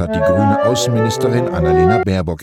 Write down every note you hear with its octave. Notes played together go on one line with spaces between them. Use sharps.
A3
C#5
C#4
D5
B2
A4
C3
F3
F#3
F#4
F5